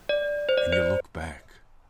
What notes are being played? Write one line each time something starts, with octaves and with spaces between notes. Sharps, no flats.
D5
C5
D5
C5